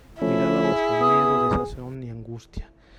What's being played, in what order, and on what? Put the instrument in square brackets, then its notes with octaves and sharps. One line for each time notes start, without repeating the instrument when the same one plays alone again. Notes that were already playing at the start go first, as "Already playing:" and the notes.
[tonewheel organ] F3 A3 C#4 [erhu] E4
[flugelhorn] G#4
[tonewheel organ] B3 [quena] D#6